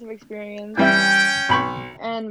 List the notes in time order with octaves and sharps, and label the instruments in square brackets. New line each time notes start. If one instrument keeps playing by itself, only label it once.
[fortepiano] E3 G3 E5 [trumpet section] C#4 G5
[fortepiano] B1 B5 C#6